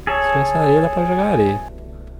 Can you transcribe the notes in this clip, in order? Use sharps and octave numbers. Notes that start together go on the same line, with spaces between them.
G#4 A4 C#5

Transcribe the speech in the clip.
Se tivesse areia, dá pra jogar areia.